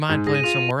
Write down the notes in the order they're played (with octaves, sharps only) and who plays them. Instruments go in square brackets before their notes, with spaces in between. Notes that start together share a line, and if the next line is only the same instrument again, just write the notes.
[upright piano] G#2
[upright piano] G#4 [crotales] A#6
[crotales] D#7
[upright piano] F4 [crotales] F7
[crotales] D#7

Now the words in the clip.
mind playing somewhere